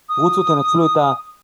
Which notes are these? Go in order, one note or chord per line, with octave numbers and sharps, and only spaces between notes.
D#6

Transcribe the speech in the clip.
רוצו תנצלו את, ה,